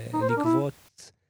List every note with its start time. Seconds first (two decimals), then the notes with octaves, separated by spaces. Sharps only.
0.13 D#4
0.21 C5
0.29 A#4
0.37 D4
0.45 E4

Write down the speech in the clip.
לגבות